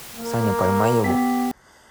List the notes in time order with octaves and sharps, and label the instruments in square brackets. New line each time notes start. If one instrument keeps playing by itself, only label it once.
[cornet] A#3
[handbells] B3 G4 B6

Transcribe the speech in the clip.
Саня, поймай его.